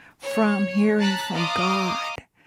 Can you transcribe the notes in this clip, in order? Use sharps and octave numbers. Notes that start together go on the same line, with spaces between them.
C#5
A5 A#5 F#6 A6 B6
D#5 F5 A#5 C6 D6 D#6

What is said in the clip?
from hearing from God.